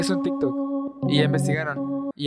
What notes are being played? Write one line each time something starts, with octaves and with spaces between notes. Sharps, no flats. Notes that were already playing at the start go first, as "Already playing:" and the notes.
Already playing: C#4
C#3 F#3 C4
C#4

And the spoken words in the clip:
es un TikTok?" Y ya investigaron y